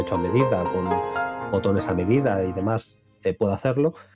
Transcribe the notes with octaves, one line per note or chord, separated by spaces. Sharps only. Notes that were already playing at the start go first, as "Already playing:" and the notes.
Already playing: F2 C5 C6
A#4 A#5
G#3
C5 C6
C3 A#4 A#5
F5
G#4 G#5
F2
F5 F6
A#2
D#4
A#2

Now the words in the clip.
hecho a medida, con botones a medida y demás, eh, pueda hacerlo.